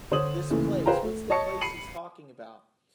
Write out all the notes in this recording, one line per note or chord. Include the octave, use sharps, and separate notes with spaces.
D3 C5 C#5 D#6 F#7
D#2 C#3 E3 A3
G#4 B4 C5 F5 G5 A#5
A3
C#5 D#5 A5 C#6 C#7
B5 C7 C#7 D#7 F#7